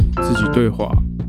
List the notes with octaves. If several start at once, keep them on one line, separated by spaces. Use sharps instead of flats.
F2 E6
F6
D3